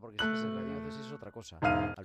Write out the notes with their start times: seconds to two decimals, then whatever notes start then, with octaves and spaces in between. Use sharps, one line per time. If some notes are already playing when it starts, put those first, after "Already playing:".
0.19 A3 F#6 F#7
1.62 E1 G#2 E5 F5 F6 D#7